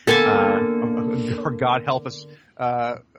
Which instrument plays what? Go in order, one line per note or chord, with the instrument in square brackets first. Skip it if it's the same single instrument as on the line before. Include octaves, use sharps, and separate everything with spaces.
[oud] D3 A#3 B3 [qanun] A4 G#5 A5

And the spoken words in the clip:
uh or God help us uh